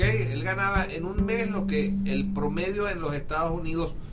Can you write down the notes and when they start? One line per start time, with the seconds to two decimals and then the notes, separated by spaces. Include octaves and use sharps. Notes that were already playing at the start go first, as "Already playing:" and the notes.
0.02 A#2
0.76 G3
1.18 G3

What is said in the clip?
Él ganaba en un mes lo que el promedio en los Estados Unidos